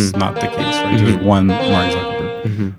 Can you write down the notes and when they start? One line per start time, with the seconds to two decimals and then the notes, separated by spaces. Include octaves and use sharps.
0.14 G3
0.36 A#3
0.59 D4
1.49 A#3
1.60 C4
1.71 A#3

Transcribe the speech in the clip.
is not the case, right? Mm-hmm. There's one Mark Zuckerberg, mm-hmm.